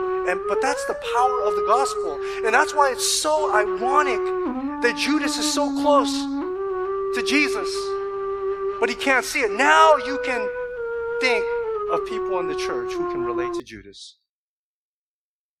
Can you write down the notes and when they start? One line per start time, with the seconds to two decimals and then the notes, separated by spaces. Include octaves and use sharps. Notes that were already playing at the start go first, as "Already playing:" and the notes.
Already playing: F#4
0.32 G4
0.43 G#4
0.54 A4
0.64 B4
0.75 C#5
0.90 D5
1.04 A#4
1.19 G#4
2.06 G4
3.37 G4
3.51 F#4
3.66 F#4
3.80 F#4
4.47 B3
4.53 C4
4.61 C#4
4.68 D4
5.54 C#4
6.42 F#4
6.56 G4
6.70 F#4
6.85 G4
7.73 G4
9.46 G4
9.61 G4
9.76 G#4
9.90 B4
10.77 A#4
11.64 A4
11.75 G#4
11.86 G#4
11.97 G4
12.08 F#4
12.95 F4